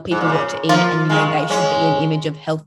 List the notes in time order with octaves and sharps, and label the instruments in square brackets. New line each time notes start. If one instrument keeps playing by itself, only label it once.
[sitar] G#2
A#2
C#3
[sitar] F3 A#3 [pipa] F4
[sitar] D#3 G#3
G#3 C#4